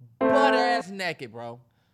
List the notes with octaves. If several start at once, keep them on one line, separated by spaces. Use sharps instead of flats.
A3 C4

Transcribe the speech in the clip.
butt ass naked, bro.